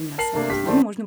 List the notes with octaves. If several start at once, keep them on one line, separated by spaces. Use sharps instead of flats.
A#4 A5 C7 F#7
C3 A3 A#3 D4
G2 G4 B6
D#3 A3 C4 E4 C5 D5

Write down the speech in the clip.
мясо. То есть им можно